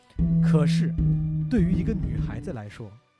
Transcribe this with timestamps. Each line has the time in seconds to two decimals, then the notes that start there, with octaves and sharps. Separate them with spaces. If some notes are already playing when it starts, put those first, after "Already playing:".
0.19 E3
0.98 D#3
1.58 E3
1.73 D#3
1.87 D#3
2.03 D#3
2.18 D3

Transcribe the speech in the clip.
可是，对于一个女孩子来说，